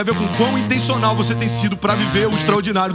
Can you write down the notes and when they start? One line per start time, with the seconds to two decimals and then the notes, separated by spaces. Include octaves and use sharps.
0.11 F2
0.33 A#2
0.43 G#2
0.75 A#2
1.90 A#2
2.00 C3
2.32 D#3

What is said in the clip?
a ver com quão intencional você tem sido para viver o extraordinário